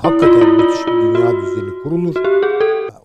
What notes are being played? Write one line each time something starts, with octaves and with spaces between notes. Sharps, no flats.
E4
F4
E4
F4
F4
F#4
F#4
G4
G#4
A4